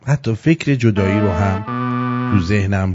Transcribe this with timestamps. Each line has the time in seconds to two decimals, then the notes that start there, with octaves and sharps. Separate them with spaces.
0.97 A3 D#5
1.67 B2 D6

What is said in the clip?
حتی فکر جدایی رو هم تو ذهنم